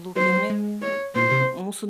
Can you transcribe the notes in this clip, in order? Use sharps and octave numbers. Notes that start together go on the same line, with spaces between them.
F#3 C5
G#3
C#5
A#2 C5
C3